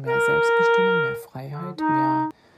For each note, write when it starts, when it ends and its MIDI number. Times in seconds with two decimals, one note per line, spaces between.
0.06 1.22 70
1.49 1.68 50
1.77 2.26 63